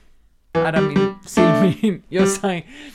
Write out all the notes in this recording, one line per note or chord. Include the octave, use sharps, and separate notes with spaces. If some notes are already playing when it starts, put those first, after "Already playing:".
E3
G3
G3
A3 D4
G3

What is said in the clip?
Adamin silmiin jossain